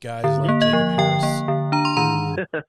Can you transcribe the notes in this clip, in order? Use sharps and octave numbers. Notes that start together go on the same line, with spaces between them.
D3
A#3
D#5
F3
D3 G5
A#3
D3
D4 A#5
C6
D#3 A#5